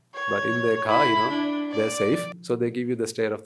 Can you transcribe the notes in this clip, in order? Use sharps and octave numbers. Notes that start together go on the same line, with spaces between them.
C#5
E4 B5
D4
D5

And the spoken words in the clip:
But in their car, you know, they're safe, so they give you the stare of